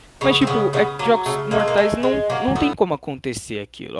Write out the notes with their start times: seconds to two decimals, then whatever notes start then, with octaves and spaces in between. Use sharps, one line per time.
0.21 C#3 B3
0.41 C4
0.47 C#3 B3
0.73 C#3 B3
0.99 F#3 A#3
1.26 C#3 A3
1.51 G#3 A#3
1.60 A3
1.68 A#3
1.77 G#3 A3
2.03 G#3
2.30 F#3 A#3
2.56 A2 B3